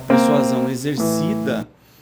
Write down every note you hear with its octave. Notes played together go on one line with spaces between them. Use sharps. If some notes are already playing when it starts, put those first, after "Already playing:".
Already playing: C3
A#3 C4
A2 E3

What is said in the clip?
persuasão exercida,